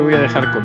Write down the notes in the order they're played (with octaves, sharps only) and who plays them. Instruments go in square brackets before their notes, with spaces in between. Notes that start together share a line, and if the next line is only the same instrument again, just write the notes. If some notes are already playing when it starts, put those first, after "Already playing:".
Already playing: [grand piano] E3
A#2 G#6
A#2
F#6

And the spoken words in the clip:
voy a dejar con